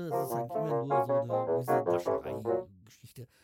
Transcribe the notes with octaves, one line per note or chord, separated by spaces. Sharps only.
C3 F3 A#3
A#2
F3 A3
A#2
F#3 A#3 C#4 F4
C#3
F3 G#3 C4
E2
C#3 F#3 A#3 D#4
F2
C3 E3 A3 C#4
C2
A#2 F#3